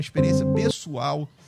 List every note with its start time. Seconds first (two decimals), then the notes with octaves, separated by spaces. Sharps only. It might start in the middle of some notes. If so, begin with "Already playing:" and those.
0.17 F#2 D3 G3 C4 C5
0.55 A4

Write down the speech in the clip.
experiência pessoal